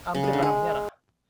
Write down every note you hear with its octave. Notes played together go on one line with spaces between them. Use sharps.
C#3
G#3
D3
G#3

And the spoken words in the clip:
hambre para mañana.